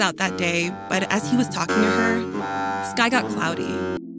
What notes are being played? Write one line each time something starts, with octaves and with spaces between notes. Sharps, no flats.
F#2
G2
G#2
G2
F#2
G#2
G2
G#2
A2
G#2
G2
F#2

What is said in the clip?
out that day, but as he was talking to her, the sky got cloudy,